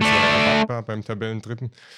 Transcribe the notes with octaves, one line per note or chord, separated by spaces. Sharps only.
A3 D4